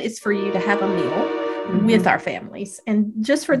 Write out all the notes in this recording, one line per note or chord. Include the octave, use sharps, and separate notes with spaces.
D#4 E4 F#4 A#4 D5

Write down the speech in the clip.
is for you to have a meal mm-hmm. with our families and just for mm-hmm.